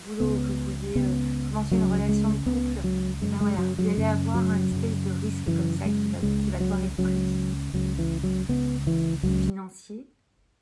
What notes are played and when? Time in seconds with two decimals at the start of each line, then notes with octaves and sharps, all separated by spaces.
0.20 C#2 C#3 B3
0.95 C#2 C#3 B3
1.71 C#2 C#3 F#3
2.09 G#3
2.46 C#2 C#3 B3
2.84 F#3
3.21 F#2 C#3 G#3
3.41 G#3
3.59 F#3
3.79 F#3
3.97 F#2 C#3
4.35 F#3
4.72 F#2 C#3
5.47 F#2 C#3 E3
5.86 G#3
6.22 C#2 C#3 G#3
6.60 F#3
6.98 C#2 C#3 F#3
7.73 C#2 C#3 F#3
7.99 E3
8.23 F#3
8.49 C#2 C#3 B3
8.87 E3
9.23 C#2 F#3
9.29 C#3